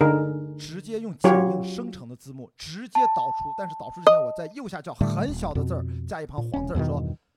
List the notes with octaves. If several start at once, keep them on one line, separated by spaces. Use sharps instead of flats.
D3 D#4 G#4 A#4
F#3 F4 G4 C#5
A5
D#5
A2 D3 G3 A3
D#1
F2 B2
A#2
E1 C#4
E2 G2 B2 D#3